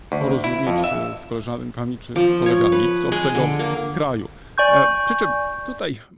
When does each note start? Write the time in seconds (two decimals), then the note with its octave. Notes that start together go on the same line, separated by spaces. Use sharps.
0.12 D2
0.44 E4
0.67 F2
0.84 E5
2.16 F3
2.46 C#5
2.72 B4
3.12 G#3
3.35 D3
3.59 A#3
4.58 D5 G#5 C#6 G6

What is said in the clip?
porozumieć e, z koleżankami czy z kolegami z obcego kraju. E, Przy czym tutaj